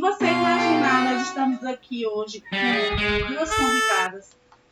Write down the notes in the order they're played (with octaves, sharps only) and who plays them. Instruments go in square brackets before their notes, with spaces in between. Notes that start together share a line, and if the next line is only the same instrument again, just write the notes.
[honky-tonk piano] B2 [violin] F4 F5
[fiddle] G4 A4
[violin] F#4 [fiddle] F#5
[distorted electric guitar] G3
G4 G#4
G#3
[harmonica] A4